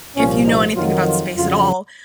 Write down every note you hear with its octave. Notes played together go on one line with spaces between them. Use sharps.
C2 A#2 F3 C#4
D#4
F2 D#3 F#3 F4
F4
F2 C#3 F#3 F4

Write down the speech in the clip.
If you know anything about space at all,